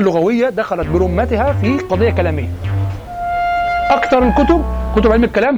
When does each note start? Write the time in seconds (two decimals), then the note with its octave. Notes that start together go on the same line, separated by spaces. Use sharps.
0.82 D#2
1.47 G2
1.64 F#4
1.94 F2
2.64 G2
3.09 F5
4.20 B1 G#5
4.54 A3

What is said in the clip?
اللغوية دخلت برمتها في قضية كلامية. أكثر الكتب كتب علم الكلام